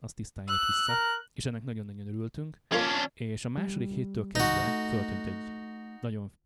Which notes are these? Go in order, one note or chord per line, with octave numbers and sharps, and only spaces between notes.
E6 F#6
A#4
F2 A#3 C#4 D4 C6
G3
C2 D#3 D#4 F#4
A3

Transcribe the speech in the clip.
az tisztán jött vissza, és ennek nagyon-nagyon örültünk, és a második héttől kezdve föltűnt egy nagyon